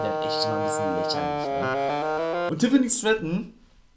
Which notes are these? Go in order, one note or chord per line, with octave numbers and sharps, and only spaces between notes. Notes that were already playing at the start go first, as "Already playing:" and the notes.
Already playing: D#3
D3
C#3
C3
C#3
D3
D#3
E3
F3